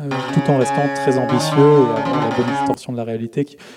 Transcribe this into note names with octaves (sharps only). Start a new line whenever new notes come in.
B2
C#3
C#3
D3
D#3
D3
C#3
F3
D3
A2
B2
C#3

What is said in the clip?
tout en restant très ambitieux et avoir la bonne distorsion de la réalité qui,